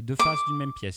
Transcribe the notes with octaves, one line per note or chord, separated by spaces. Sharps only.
D6